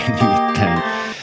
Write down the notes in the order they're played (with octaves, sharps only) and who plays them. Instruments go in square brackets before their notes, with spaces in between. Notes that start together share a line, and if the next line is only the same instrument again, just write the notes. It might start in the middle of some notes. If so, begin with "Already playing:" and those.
Already playing: [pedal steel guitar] A#3 [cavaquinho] D#5
[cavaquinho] G4
G4
[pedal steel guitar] A#3
[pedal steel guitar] A3 [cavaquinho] C5